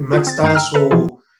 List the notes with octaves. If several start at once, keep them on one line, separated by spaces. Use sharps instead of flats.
F4 G#4
C4 A6
G2 A3 A#5 G6 C7
G5 A#5 E6 F6
A4 B4 E5 A#5
B2 E3 F3 E4 F4 G#4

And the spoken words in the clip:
Max estaba en su,